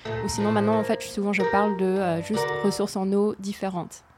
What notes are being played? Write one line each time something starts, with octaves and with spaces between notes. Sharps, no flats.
A#2 A3
A2 F3
A#3
G4 A#4
G2
D3 F#4 A#4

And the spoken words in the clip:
ou sinon, maintenant, en fait, souvent, je parle de euh, juste ressources en eau différentes.